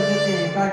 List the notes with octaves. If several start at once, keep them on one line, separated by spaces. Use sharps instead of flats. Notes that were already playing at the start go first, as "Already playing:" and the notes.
Already playing: D3 D4 D5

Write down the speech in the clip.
देते हैं, काट